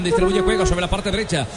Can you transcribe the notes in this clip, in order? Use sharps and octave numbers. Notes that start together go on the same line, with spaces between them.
A#4
F#4
F#4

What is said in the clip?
Distribuye juego sobre la parte derecha.